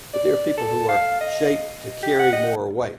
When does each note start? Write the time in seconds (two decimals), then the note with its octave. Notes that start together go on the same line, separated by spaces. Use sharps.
0.13 D5
0.58 A4
0.89 F5
1.21 D#5
2.03 G4
2.19 F#5
2.33 D#5